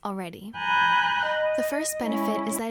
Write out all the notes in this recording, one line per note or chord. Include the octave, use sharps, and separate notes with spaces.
G#5 A#5 B5 F#6 G6
D#5
G#3 C#4 E4